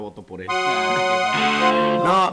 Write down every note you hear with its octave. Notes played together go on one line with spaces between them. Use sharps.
F#3 F#5 C6 D#6
D2 A3
F4 C5